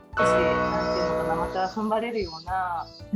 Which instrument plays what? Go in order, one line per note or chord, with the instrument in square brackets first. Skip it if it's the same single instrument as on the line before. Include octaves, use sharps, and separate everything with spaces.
[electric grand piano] B1 B4 D#5 C#6 E6 F#6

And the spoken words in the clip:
少しなんていうのかなまた踏ん張れるような、